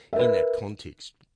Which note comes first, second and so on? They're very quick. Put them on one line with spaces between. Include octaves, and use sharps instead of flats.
E5 A#4 B4